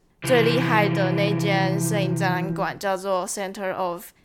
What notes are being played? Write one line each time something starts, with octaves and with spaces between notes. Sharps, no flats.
C3 E3 F3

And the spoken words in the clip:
最厉害的那间摄影展览馆叫做 Center of